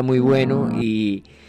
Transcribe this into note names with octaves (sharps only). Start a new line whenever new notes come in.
A#1 G#2 A#3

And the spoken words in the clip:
muy bueno y,